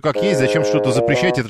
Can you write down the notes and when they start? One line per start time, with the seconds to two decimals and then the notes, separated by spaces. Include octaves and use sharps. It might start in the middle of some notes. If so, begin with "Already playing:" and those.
0.15 G#2
0.95 A#2
1.14 B2